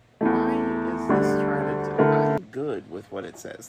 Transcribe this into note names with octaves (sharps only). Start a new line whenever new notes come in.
E2 E3 A3
D2 D3 G3 D4
D3 A3 E4 A#4